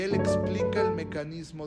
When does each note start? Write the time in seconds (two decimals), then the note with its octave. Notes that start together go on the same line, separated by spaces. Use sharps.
0.10 G2 D3 F#3 A3
0.19 C#5
0.27 D5
0.44 C#5
0.60 B4
0.76 A4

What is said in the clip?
él explica el mecanismo